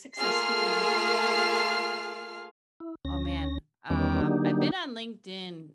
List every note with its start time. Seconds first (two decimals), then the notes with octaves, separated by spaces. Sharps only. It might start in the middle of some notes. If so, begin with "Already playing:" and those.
0.18 A3 A#3 F4 G#4 F6 C7
2.80 E4
3.05 D2 C#4 A#6
3.90 E2 D#3 G3 B3 C#4 D6
4.22 D3 F#3 A#3 D4 D#4 G4